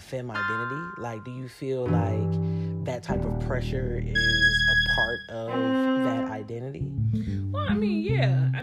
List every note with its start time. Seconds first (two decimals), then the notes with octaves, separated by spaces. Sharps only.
0.34 C6 D#6 F6 G6 A6
1.85 G2 E3
3.10 D#1 A#1 G3
4.15 G#6
5.48 C4
6.81 C#3
6.98 A2
7.13 A3
7.27 G2
7.69 G#3
8.09 C3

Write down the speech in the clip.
femme identity? Like, do you feel like that type of pressure is a part of that identity? Well, I mean, yeah. I